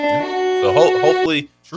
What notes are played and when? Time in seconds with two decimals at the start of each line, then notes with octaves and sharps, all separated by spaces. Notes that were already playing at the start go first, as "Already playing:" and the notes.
Already playing: D4
0.23 F#4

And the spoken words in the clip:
Yeah. So ho- hopefully True.